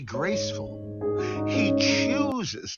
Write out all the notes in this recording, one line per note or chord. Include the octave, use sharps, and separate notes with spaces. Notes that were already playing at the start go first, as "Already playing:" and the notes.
G#3 C#5
G#2
G#3
G#2
G#3
G#2 G#4
G#3 F#4
G#2 D#4
G#3 C#4
G#2
G#3 D#4
G#2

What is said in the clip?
graceful. He chooses